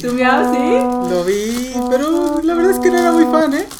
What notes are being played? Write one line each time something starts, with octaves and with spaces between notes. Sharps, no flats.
B3
B3
D4
B3